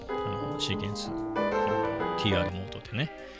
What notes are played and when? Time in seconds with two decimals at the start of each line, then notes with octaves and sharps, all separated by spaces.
0.09 C4 G#4 B4
0.40 D3
0.72 G#3
1.05 A2
1.36 G#3 B4 D5
1.52 A4 C5
1.68 A2 A4 C5
1.83 B4 D5
2.00 F2 G#4 B4
2.31 D3 B4 D5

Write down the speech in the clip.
あのシーケンス、あの TR モードでね、